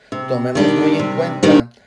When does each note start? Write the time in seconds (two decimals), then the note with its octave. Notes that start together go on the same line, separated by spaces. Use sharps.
0.12 C3
0.55 D#3 G3 D4
0.99 C3
1.43 D#3 G3 D4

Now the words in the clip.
tomemos muy en cuenta